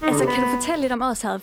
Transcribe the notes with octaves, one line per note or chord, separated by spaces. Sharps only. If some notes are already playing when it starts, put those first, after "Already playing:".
D#4
D3
C3
B3